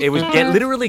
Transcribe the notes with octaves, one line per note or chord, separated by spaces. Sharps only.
E3
E4
D#4
C4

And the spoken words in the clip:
it was get literally